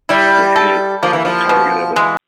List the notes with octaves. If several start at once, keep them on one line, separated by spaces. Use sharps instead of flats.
G3 E4
A4
F3 A#3
E3
F3
B2
E3 G#3